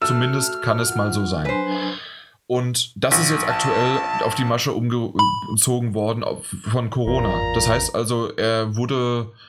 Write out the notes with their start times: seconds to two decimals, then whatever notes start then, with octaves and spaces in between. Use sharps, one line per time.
0.02 A3 F#4 A5 E6 F6
0.84 F4 F#5
1.45 F#3 D4 B4 C5 G#5
3.11 A#1
3.49 A5
5.19 B5
7.07 G#1 E2 A#2 A#5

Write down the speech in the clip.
Zumindest kann es mal so sein. Und das ist jetzt aktuell auf die Masche umgezogen worden von Corona. Das heißt also, er wurde